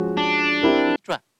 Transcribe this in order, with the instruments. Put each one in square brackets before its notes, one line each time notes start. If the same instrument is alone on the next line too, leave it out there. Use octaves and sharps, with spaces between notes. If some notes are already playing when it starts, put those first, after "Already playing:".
Already playing: [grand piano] F3 G#3 C#4 F#4
[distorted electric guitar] D4
[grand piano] C4 E4 G4 A#4